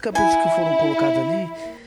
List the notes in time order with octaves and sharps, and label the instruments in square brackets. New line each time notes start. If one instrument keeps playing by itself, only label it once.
[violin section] E4 [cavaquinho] G#5